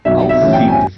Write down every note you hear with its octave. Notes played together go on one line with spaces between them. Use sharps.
B1 E5
E5
A2 E3 A3 C#4
G5
G#5